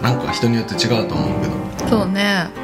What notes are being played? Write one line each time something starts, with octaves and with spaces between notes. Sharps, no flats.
B3 D4 B4 G#5
G#5 C6 C7
F3 F4
G2 A#2 D#3 F#3 G3
D2 G#2 B2 F#3 C4 D#5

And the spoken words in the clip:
なんか人によって違うと思うけど。そうね。